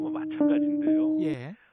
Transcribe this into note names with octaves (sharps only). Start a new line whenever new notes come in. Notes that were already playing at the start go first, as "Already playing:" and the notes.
Already playing: D#4
D4
D#4